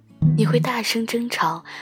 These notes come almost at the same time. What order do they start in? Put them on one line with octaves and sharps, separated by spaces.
D#3 B3 F3